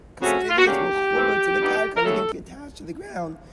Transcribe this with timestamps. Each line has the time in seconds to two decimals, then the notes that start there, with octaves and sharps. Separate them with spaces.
0.21 F2 C#3 F3 A3 C#4 F#4
0.50 F4
0.58 F#4
0.66 C#3 F#3 A#3 D4 G4
1.13 G#2 E3 A3 C4
1.58 G2 E3 G3 B3 D#4
1.97 A#4
2.04 D#2 C#3 F#3 A3 A4